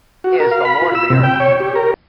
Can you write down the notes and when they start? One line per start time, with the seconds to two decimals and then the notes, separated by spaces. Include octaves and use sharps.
0.24 F#4
0.40 A#4
0.51 F5
0.65 B5
0.82 F4
0.95 E6
1.10 C3
1.23 G5
1.40 C#5
1.60 G4
1.75 A#4